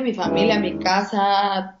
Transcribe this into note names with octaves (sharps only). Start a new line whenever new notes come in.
E2 D#3 E3 G#3 C#4 E4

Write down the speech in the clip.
mi familia, mi casa,